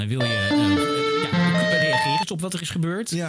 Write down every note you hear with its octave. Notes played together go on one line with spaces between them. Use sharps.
D5
D4
A4
F3
D#5
A5